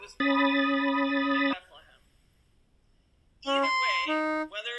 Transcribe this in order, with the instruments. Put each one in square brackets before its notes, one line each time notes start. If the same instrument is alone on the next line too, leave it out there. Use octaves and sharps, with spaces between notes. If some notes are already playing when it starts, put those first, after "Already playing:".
[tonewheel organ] C#4 B5 D#6 A6
[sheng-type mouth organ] C#4
C6
D#4